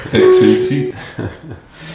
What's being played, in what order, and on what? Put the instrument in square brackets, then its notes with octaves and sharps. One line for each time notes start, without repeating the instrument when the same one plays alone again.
[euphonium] F#4